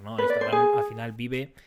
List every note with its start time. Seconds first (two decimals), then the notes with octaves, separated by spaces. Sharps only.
0.18 B4
0.30 D5
0.41 C5
0.52 G#4